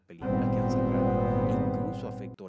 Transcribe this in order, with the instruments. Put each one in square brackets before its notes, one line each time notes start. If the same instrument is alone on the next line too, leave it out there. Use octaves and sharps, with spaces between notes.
[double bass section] G#1 A#2 G3 B3 C4